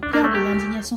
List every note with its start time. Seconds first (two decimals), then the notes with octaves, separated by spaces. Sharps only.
0.03 D4
0.13 A#3
0.24 A3
0.35 G4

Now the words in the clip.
cœur de l'indignation